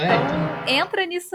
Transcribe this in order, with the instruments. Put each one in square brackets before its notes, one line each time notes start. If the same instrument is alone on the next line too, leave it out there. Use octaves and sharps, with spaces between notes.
[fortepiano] B1 E2 G2 A#2 C#3 F4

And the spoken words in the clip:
é. Então, entra nisso